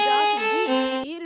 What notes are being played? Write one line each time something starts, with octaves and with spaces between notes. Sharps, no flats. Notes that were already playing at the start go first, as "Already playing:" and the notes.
Already playing: G#4
A4
C4